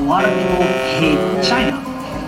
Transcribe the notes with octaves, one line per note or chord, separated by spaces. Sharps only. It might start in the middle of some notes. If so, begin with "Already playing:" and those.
C3 F#3
C3
A2 F#3
C#3
C3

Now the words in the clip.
lot of people hate China.